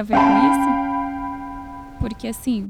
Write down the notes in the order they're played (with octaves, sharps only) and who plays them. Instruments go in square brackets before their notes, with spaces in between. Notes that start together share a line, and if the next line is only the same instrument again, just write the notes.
[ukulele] C#4 A5 [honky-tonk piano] F5 G5 B5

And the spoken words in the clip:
a ver com isso? Porque assim,